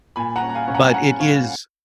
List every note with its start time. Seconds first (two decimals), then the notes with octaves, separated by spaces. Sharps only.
0.16 A#2 G#5 B5
0.36 F#5 A#5
0.43 C#4
0.49 A#5
0.55 F5 G#5
0.68 C#4
0.74 F#5 A#5
0.87 G#5
0.94 C#4 F#5 A#5
1.20 C#4 F5 G#5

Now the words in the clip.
But it is,